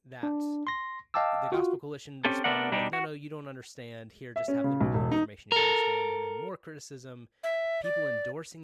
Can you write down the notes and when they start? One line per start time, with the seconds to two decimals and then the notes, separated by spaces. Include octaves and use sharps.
0.23 D4
0.67 C6 A#6
1.14 D#5 F5 G5 A5 D6 E6
1.52 F4 F#4
2.25 C4 C#4 G4 A4
2.44 A3 B3 D4 A#4 D5 F#5
2.72 B2 G3 D4 D#4 G4
2.93 F#4
4.36 E5
4.48 C#4
4.64 C#3
4.81 B1
4.94 E1
5.12 D#4
5.52 A4 A#4
7.43 E5
7.83 D5